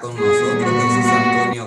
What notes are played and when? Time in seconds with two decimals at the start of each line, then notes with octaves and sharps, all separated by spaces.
0.18 A#2 G3 B3 G#4
0.63 F#4
1.06 F#4